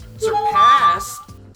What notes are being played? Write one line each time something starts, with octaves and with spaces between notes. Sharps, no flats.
A4
G#5
G#5
D6